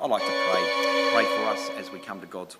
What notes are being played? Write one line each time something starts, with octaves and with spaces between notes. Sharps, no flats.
C#4 B4 D5 C#6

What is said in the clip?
I'd like to pray. Pray for us as we come to God's